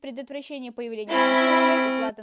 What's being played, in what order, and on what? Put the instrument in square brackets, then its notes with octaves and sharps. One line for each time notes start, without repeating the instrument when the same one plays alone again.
[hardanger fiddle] C4 C#4 [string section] E4